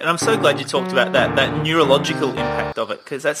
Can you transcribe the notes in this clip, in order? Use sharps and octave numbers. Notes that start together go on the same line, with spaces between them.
A#2 D3 C#4 G4
F#3
E2 A#2 D3
F2 D3 F3
C3 D#3 G6
D2 A#4 D5 G5